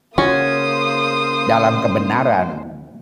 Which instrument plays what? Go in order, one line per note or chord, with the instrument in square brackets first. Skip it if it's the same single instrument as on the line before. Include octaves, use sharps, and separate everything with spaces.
[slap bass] C#3 [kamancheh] A#3 D#6 [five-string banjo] C#4 F#4 [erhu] C5